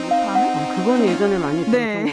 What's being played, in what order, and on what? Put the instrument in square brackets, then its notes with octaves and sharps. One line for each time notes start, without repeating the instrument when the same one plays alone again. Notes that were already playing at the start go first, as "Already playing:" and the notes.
Already playing: [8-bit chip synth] C4 D#4
[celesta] F5
F#5
[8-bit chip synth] C#4 F4